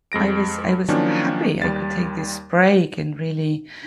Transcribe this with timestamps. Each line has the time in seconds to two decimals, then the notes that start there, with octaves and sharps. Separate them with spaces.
0.12 F2 G#3 A#6 D7
0.89 D#3 F3 F#3 A#3 C#4 D4
1.62 D#2 G3 A6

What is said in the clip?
I was, I was happy I could take this break and really